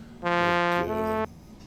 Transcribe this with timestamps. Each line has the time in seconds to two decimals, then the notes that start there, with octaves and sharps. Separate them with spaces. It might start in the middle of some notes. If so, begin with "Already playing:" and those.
0.24 F3
0.88 A3